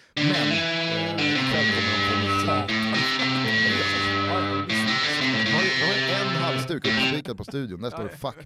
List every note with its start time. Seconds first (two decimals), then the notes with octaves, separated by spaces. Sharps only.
0.17 D3
0.34 D3
0.50 E3
1.18 D3
1.35 C3
1.51 A2
1.69 G2
2.69 A2
2.94 C3
3.19 C3
3.44 A2
3.69 G2
4.70 A2
4.87 C3
5.03 D3
5.21 C3
5.33 A2
5.46 A2
5.58 C3
6.85 A2
6.97 C3